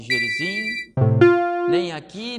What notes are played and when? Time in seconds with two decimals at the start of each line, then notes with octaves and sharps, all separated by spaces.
0.10 B6 D7
0.97 A2 C3
1.21 F4